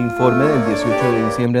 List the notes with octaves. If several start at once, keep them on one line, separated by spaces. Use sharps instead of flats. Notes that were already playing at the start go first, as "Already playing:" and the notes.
Already playing: F4
A3
A#3 C#5
D5
D4 C#5
D5
C#5
G4 D5
B4 C#5
A#3